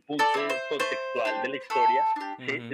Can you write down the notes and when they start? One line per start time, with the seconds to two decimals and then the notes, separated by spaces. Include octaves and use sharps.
0.19 A4 D5
0.34 C4 E4
0.49 C5
0.80 A3 C5
1.25 D4 G4
1.70 A3 A4
2.16 D4 G4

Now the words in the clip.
punto contextual de la historia, ¿sí? Ujú.